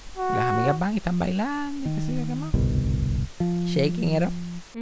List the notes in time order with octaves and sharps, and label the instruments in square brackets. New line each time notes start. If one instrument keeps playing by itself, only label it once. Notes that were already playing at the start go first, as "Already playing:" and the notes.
[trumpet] F#4
[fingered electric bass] D#3
D1 G1 C2 B2
F3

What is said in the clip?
Las amigas van y están bailando y qué sé yo qué más. Shaking it up.